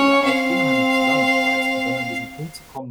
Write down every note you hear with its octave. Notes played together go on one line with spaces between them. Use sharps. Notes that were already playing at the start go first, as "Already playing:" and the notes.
Already playing: C#4 C#5
C4 F5